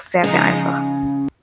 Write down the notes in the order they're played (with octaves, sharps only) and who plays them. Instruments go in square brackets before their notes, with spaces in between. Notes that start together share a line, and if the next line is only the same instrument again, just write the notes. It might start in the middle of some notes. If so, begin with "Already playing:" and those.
[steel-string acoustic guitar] C#3 [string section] F3 G#3 D#4